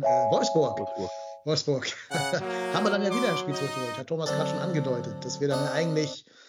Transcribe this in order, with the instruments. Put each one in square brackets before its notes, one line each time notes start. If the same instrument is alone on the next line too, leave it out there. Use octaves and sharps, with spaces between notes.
[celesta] C#5 E5 G#5
[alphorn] C#3 [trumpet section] F#5
[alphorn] F#3 [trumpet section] A#3
[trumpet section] B3 C6 D6
D#4 D#5
[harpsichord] D3 F#3 C4 D4 A4
C4 D4 D#5 F#5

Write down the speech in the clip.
Äh, Wolfsburg. Wolfsburg. Wolfsburg. Haben wir dann ja wieder ein Spiel zurückgeholt. Hat Thomas gerade schon angedeutet, dass wir dann ja eigentlich